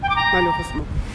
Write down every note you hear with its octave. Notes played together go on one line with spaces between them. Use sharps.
G5
D6
A#5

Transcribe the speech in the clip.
malheureusement.